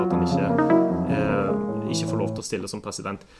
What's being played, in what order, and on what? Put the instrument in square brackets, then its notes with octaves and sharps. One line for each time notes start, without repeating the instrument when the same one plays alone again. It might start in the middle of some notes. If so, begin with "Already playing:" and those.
Already playing: [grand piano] F#3 [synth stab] F4
[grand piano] F2
C#3
A#3
[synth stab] D#4
[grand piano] F#3 [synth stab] E4
[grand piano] F2
C#3
A#3
G#3
A2
E3
A2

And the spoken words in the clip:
og at han ikke, eh, ikke får lov til å stille som president.